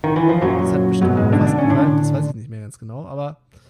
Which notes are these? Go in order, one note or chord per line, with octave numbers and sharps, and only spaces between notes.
D#3
E3
F3
F#2 A#2 F#3
F#2 B2 F#3
G#2 G#3
D3 D4
D4
A2 C#4
D3 D4